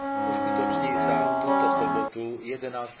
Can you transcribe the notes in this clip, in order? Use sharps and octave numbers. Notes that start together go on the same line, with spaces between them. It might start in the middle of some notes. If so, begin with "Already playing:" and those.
Already playing: C#4
G#2
G#2
E2
E2
C3
G3 C#4
E2 C#4